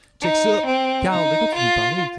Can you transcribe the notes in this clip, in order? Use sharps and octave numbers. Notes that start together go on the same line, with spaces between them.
D#4
C4
D#4
F4